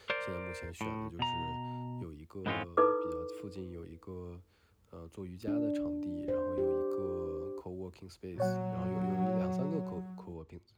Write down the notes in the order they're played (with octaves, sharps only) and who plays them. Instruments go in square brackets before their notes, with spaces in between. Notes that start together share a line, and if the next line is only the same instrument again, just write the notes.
[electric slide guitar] A#4 C5 D5
A2
B2 A#5
G#2 E3 G#3 C4 C#4 F4
[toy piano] D#4 E4 A4 B4 D6
[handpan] D4
C5
G4
[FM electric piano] A#2 C#5 F#5 [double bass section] F#3